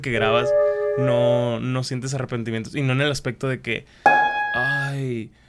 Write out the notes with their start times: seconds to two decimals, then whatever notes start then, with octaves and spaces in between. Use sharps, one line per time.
0.14 G#4 D5
4.06 G#5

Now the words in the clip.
que grabas, no, no sientes arrepentimientos. Y no en el aspecto de que... Ay...